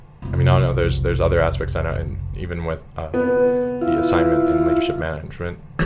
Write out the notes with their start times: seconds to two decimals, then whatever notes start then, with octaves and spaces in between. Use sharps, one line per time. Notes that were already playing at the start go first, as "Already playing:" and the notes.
0.22 F1 B1
3.14 B3
3.81 E4 F4